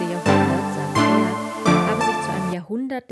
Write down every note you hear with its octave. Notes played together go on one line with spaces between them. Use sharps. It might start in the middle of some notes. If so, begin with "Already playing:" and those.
Already playing: A3 D4 A5
G2 D3 G3 C4 A5
A2 A3 D4 C6
F2 D3 F3 A3 D6
A5